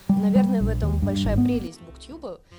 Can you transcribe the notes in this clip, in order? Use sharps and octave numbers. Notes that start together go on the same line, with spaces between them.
G3
G3
A#1
D#2
G2
G#1
B3